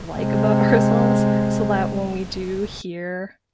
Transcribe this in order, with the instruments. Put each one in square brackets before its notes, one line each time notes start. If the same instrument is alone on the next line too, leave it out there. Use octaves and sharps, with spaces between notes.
[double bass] C3 G#3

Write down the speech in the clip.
like about ourselves so that when we do hear